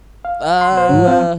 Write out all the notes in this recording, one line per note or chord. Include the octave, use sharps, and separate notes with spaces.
F5
C6
C5
G#2
C4